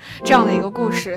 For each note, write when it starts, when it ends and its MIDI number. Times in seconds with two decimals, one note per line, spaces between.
0.22 0.60 54
0.22 0.60 57
0.22 0.60 58
0.22 0.60 64
0.22 0.60 67
0.22 0.60 72
0.73 0.98 53
0.73 0.98 58
0.73 0.98 71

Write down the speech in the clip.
这样的一个故事。